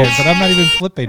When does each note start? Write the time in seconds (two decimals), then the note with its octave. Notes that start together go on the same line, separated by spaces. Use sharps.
0.04 C#4
0.42 A#4